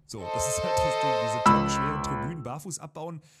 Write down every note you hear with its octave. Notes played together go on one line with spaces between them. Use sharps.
A4 C5 D#5
C#2 B5 E6